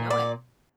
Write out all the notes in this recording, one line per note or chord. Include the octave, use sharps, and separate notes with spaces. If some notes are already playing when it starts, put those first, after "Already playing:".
Already playing: A#2
D5